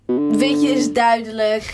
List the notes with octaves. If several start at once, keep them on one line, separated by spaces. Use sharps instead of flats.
B2
D3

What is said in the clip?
weet je, is duidelijk.